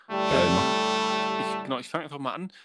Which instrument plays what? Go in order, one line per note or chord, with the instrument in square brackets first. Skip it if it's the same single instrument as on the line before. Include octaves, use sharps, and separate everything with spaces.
[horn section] A2 D3 G3 [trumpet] A3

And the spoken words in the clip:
Geil, ähm, mach. Ich, genau, ich fange einfach mal an.